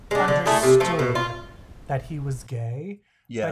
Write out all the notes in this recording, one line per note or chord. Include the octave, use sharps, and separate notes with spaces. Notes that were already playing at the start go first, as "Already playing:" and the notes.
G#3 D4
D3
A3 E4 G#4
C3
F3 A3
B2
F4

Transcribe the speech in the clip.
understood that he was gay yeah.